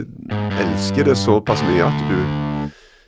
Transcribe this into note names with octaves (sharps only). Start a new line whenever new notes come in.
G#2
G2
D2 D3